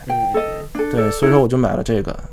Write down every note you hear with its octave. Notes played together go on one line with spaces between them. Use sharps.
G5
A4 D#5
D4 A4
A4 D5
D#4 E4 A4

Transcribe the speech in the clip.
嗯嗯嗯，对，所以说我就买了这个。